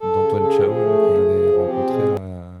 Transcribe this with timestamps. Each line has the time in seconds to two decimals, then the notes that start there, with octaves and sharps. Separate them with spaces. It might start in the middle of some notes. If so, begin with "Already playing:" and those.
Already playing: A4
0.15 C#3
0.36 C#3 A4
0.46 G#4
0.56 F3 G4
0.66 G#4
0.79 A3
1.01 C#3
1.23 C#3
1.44 F3
1.59 G#4
1.65 C4 G4
1.87 B2 G#4